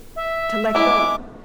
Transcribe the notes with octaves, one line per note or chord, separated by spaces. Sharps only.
E5
G#3 E4 D6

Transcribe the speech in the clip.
to let go.